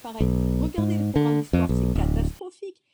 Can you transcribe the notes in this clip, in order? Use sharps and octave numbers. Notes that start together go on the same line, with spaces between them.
B1
G#2
D3
F2
B1
D1